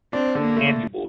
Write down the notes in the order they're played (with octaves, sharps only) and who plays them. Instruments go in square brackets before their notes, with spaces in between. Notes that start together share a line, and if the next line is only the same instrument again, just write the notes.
[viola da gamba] C4 [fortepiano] D4
[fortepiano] D3
[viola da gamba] A#3
[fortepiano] A3